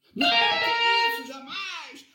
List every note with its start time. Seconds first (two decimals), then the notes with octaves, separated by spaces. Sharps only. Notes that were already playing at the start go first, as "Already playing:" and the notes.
0.22 F5
0.32 A#4
0.42 G#5
0.52 E5
0.62 A#4